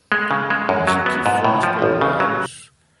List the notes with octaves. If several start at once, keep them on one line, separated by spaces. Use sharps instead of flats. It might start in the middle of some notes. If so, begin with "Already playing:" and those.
G#3
C#3
G#3
F#2
F#3
B3
G#2
A2
F3
A1
C#3
F#3